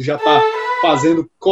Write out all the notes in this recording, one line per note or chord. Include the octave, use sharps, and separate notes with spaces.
A4
B4